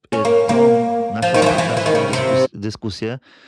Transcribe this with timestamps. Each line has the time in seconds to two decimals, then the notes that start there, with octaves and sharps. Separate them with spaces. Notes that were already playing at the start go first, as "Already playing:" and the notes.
0.13 C#4
0.25 A#3
0.49 A#3
1.22 F3
1.34 D#3
1.42 F3
1.46 E3
1.58 E3
1.77 E3
1.86 D#3
1.95 C#3
2.13 C3